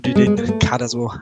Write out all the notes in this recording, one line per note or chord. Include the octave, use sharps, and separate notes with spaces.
C#4
G#3
G#3
A#3
A3